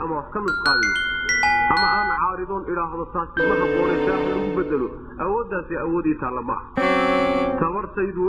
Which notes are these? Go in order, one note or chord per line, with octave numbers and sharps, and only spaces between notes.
F6
F#6
C7
G7
B6
G#5
F#6
D3 C4 D#4 A4 B4 G6
F#3 C4 C#4 D6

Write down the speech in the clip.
ama wax ka nusqaadiyo ama aan caaridoon idhaahdo taasi ma habboone taa ha lagu bedelo awooddaasi awoodii taalla ma ah tabartaydu